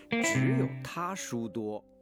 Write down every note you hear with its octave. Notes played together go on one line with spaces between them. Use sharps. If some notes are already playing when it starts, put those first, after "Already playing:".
A#3
E4
C3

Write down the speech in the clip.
只有他书多，